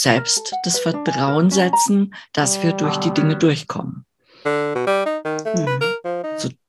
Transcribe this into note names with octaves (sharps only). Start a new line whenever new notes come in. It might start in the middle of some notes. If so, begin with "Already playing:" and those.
A#4
A4
F#5
B4
D4
G#5
A#4
C#4
A#5
G3
B2 D3 F#3
B3 C#4 F#4
D3
B2
G3
D#4
D#3
A3
B4
A#4
F3
D#4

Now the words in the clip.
selbst das Vertrauen setzen, dass wir durch die Dinge durchkommen. Mhm